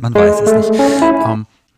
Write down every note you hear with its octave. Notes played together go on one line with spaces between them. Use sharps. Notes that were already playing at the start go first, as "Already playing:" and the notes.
G#3
A3
C#4
E4